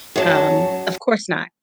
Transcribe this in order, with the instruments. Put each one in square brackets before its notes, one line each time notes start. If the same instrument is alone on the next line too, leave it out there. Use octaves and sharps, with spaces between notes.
[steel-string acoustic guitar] F#2 F#3 A5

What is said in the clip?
Um, of course not.